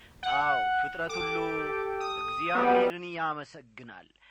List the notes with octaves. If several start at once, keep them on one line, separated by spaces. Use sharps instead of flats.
F#5
G4 A4 D6
D#6
G#2 G3 B3